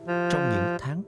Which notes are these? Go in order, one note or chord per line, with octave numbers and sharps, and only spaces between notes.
F3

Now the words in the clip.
trong những tháng